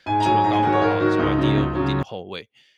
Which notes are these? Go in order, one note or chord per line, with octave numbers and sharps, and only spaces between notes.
G#2 G#5
A#5
F#3 G#5
G#2 A#5
G#5
D#3 F#3 F#5
C#5
G#2 A#4
D#3 F#3 F#4
C#2 D#4
C#3 F#3
C#2
C#3 F#3